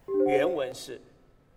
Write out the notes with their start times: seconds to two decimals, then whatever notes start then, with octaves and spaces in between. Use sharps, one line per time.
0.08 G4
0.14 D4
0.20 C5
0.26 F#5
0.32 C5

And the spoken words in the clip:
原文是，